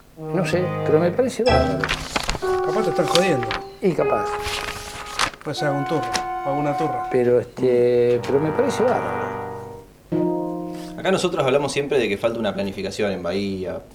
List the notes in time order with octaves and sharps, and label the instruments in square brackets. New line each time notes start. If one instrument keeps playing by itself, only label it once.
[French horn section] D#3
[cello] G#2 G#3
[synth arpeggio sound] D#2 C3 E5 G5 G#6 E7
[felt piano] F#4 [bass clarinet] G4
[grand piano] G#4
[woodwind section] F4 F#5
[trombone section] G2 B2 B3 A#4
[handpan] F3 D#4